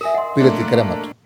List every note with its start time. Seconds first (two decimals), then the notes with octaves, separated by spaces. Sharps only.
0.01 A#4 E5 G#5 D#6
0.14 D#5 F#5 C6
0.40 A3 A#3 D4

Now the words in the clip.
πήρε την κρέμα του.